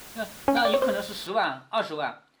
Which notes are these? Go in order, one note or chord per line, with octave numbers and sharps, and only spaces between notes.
C#4
G5
D5
C#5
C5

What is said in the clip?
那那有可能是十万、二十万。